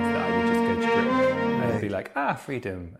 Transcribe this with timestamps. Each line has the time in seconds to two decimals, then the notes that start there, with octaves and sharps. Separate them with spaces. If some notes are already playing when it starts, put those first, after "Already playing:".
Already playing: F#2 D3 A3 A#3 A#4
0.79 G2 D#3 G3 A#3 A#4
1.08 C4 C5
1.38 A#3 A#4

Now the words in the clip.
is that I would just go to drink and be like, ah, freedom.